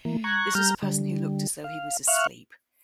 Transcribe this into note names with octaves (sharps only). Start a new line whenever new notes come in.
E3 A#3
A#5 C#6 F#6 G#6
G3 A#5 F6 G6
D3 G3
F5
E5 F5 C#6 F6 F#6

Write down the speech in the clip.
Mm. This was a person who looked as though he was asleep.